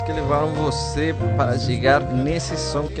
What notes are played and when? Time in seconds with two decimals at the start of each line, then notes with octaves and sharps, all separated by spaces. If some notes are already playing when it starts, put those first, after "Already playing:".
Already playing: A#4 F5 A#5
0.24 A2 C3
0.55 A#4 F5 A#5
1.19 G2 A#2 F4 C5 F5
1.41 A#2 D3
1.63 C3 D#3
1.84 F4 C5 F5
2.49 D#4 G4 A#4 D#5